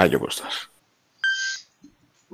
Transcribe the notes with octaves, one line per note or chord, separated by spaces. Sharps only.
G6